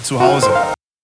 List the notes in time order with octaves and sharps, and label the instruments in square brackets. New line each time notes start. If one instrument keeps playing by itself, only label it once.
[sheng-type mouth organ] C4 D#4 A#4 [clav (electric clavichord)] F#4
[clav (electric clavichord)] C5
F5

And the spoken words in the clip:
zu Hause.